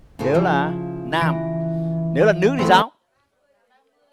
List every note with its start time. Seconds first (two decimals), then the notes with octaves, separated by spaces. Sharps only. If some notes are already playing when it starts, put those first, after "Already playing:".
0.19 A2 C#3 C5
0.34 C#3 F3 E4
1.21 E3 A#6 D7
2.59 E3 G3 A3 B3 C4